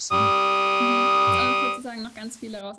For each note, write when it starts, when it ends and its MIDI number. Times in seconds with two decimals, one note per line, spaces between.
0.12 1.72 55
0.12 1.72 87